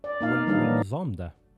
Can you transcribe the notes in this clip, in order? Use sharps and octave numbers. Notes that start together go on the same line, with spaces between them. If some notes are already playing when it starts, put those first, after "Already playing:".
D5
A#3 D#4 F5
D#3 E3 F#3 G3 D4 D#4